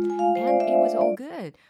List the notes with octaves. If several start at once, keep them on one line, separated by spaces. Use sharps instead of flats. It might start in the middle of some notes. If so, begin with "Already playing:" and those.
Already playing: G#3 F4
G#5
A3 F5
C5
D5
D4 E5
F4 D5